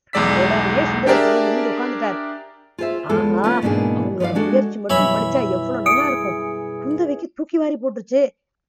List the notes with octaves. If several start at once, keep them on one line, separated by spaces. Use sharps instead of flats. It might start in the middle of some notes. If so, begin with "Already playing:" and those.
B1 E2 G#3 D5 E6 B6
D4 G4 G#4 A#4 D5 E5
F4 G#4 C5 E5
E2 G#3 F4 A4
A#3 B3 C#4 F4
G#2 B2 E3 A#3 D4 G#4
F3 F#4 B4 D5 F5
G#3 D4 F#4 A4
F#2 B2 E3 G3 C#5 E5 B5
G#4 D#6 C#7 D7